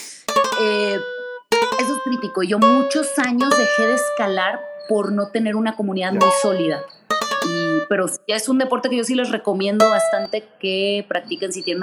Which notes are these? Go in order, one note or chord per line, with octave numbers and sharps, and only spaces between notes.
D5
C#5
C5
B4
A#4
B4
C5
C#5
C#5
D5
C#5
D#5
D5
C#5
D5
E5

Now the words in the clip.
Eh, eso es crítico. Yo muchos años dejé de escalar por no tener una comunidad muy sólida. Y, pero es un deporte que yo sí les recomiendo bastante que practiquen si tienen